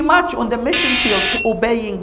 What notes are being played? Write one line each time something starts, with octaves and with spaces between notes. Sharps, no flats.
B3 F4